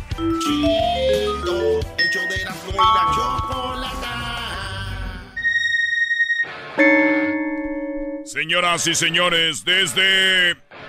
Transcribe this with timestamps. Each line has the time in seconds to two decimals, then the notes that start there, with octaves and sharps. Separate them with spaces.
0.18 E4
0.30 E6
0.46 D4
0.63 E5
0.76 F5
0.95 C5
1.09 G#4
1.27 D#6
1.43 F4
1.60 A4
1.99 A#6
2.79 A5 C#6 E6 G7
5.36 A#6
6.78 D4 D#4 C#5 A6 C7 C#7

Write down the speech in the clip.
chido, el show de Erasmo y la chocolata. Señoras y señores, desde